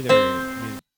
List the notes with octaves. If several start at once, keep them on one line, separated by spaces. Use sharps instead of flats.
C4 C5